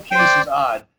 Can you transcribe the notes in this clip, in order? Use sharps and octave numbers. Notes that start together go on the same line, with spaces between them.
C5 D5 G5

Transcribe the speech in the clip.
case is odd.